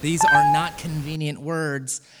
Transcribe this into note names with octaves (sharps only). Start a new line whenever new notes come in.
A5
G6
G#5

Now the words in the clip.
These are not convenient words